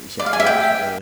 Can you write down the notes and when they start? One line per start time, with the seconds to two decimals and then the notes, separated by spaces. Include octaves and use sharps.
0.20 D5
0.26 F5
0.33 G#5
0.40 E5
0.46 G5